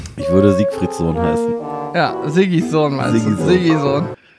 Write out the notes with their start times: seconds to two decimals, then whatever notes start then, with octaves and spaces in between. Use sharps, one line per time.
0.20 C#5
0.71 C4 G#4 A4
1.14 A#3
1.58 D#2 D3 D#3 A#3 D5
2.05 A#2 E3 E4 F#4 G4
2.60 A3 B3 E4 G4
3.03 B1 G2 D4 D5 D#6 F6
3.37 B3 C#4 F#4 G#4 B4
3.69 A4 A#4 C5 F5 C#6 D6
3.85 F1 A2 F#4 A4 C5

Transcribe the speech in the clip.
ich würde Siegfrieds Sohn heißen. Ja, Siggis Sohn meinst Siggis du? Sohn. Sohn.